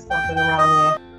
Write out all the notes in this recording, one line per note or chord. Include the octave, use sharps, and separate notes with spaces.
G5
G5
D#5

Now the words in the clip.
something around there